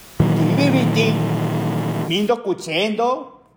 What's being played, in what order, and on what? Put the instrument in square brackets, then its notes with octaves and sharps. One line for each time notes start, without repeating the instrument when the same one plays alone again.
[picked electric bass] A#2 D#3 E3 F#3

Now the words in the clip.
kebe bitin mindo kuchendo